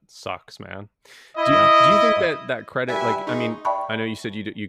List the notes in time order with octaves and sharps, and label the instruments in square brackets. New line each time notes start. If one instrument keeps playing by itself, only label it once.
[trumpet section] E4 D#5
[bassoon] G3 [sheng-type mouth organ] E4 B4 G#5 [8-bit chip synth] E5
[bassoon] G#3 [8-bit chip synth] D#4 [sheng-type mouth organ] C#6
[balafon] D5 E5 G5 A5 B5 C#6